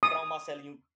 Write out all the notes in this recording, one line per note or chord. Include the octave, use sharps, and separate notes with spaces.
D#6